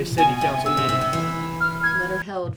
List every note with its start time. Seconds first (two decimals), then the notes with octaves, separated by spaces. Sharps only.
0.18 B2 G#5
0.41 C3 G#5
0.66 D3 E6
0.77 C3
0.89 C3
1.01 C3
1.13 E3
1.60 F6
1.83 G#6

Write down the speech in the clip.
Um, city council meeting? That are held